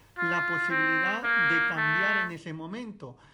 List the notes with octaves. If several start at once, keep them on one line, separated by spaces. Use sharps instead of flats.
F4
C4
A#3
A3